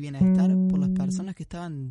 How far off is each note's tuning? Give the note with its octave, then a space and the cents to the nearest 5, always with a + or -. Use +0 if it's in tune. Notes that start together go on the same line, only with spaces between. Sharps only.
F#3 +10